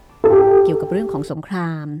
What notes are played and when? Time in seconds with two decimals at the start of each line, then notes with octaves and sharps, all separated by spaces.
0.24 A4
0.30 G4